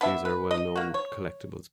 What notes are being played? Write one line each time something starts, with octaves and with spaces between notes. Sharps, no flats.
B3 D4 E5
B4
D#5
A#3 F#4
C#5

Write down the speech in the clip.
These are well known collectibles